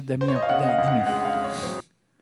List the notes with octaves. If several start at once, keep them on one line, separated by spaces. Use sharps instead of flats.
C5
C#5
D#5
F5
C#3 F#5
D#5
F5
F2
F#5
G#3 F#5
F5
F2
C#5
F#3 C5